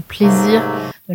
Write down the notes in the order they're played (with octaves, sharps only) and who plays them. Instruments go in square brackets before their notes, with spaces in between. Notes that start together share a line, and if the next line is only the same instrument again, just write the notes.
[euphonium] G#2 [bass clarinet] C3 [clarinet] F#3 [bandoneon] A3 A#3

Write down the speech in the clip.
plaisir, de